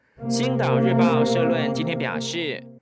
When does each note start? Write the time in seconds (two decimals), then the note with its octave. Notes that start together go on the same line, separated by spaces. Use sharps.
0.19 C3 A#3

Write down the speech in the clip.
星岛日报社论今天表示，